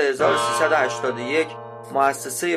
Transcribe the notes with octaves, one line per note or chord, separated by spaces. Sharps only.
A#2 A3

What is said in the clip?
1381 مؤسسه